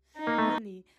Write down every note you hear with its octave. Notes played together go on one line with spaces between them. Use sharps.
D#4
A#3
A3